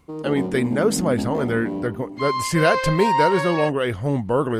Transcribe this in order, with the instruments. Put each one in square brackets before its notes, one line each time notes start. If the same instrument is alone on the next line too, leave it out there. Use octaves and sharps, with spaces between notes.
[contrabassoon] D#3
D2
F#2
A#2
G#1
E1
C#2
D2
A#1
G2
[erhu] C6
C5
A#5
C#5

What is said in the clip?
I mean, they know somebody's home, and they're they're going. That, see that to me, that is no longer a home burglary.